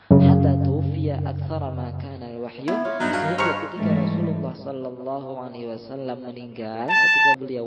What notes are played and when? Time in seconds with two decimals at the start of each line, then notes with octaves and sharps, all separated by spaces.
0.11 F#2 C#3
2.68 B3 E4
2.85 F4 C#5
3.00 G2 F#3 G3 B3 D#4
3.13 F#3 G#4 D#5 F5
3.38 G2 G#4 C5 A#5 C#6 F6
3.76 G#2 E3 G3 A3
6.90 A5